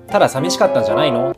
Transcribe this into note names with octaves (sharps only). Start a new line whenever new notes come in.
F5 G5
G3 C4
C#5 E5 G#5
A3 B3 F4